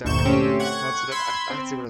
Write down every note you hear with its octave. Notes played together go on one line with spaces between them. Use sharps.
G1 D2 A#2 C#6 G6 E7
A3 C4 C#4 G4
F#5 C#6 G#6
B5 C6 E6 G#6
C4